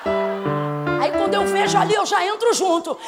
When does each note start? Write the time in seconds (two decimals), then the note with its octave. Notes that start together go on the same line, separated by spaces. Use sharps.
0.06 G3 E5
0.45 D3
0.86 D4 F4
1.13 E4
1.27 G3
1.40 G4
1.66 E3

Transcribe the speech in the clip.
Aí quando eu vejo ali, eu já entro junto.